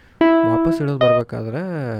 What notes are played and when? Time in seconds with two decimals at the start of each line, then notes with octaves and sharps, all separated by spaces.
0.21 E4
1.01 D#5